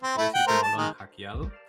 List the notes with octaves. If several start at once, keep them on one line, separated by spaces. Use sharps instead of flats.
C4
A3 E4
F#5 G5
A3 A#4 C5
A5
D#3 G#3